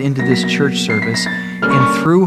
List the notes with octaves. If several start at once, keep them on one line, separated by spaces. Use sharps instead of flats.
B2 F#3 A#3 A#6
B6
A#6
C7
B6
A#6
A6
D3 G3 A#3 C#4 F6
C#6
C#6